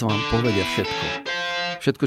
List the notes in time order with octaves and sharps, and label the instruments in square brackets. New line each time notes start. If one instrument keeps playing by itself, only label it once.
[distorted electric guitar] D3
B3 E4
C#4 A4
C5 F5